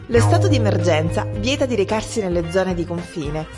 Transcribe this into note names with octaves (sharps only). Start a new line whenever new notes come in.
G#2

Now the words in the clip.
Lo stato di emergenza vieta di recarsi nelle zone di confine.